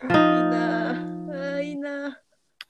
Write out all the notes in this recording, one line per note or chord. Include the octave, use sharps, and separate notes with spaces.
F3 D#4